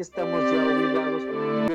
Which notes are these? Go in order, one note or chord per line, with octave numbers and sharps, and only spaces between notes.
C4 G4 D5
D3 A3 E4 A4 D5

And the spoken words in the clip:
estamos ya obligados. Yo